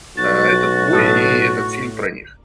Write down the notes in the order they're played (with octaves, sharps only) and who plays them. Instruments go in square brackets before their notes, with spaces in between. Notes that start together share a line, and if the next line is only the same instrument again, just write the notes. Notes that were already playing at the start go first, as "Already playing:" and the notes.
[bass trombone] B1 [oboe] F#4 [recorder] A6
[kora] A2 A4